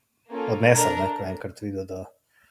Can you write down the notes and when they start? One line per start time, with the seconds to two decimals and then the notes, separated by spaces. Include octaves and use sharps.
0.29 A#3 C#4 F4 A4
0.73 D4 A4 A#4 A#5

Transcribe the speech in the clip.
odnesel, ne, ko je enkrat videl, da,